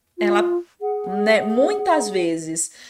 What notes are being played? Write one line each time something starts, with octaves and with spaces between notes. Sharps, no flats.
F4
G#4 F#5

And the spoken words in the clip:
ela, né, muitas vezes,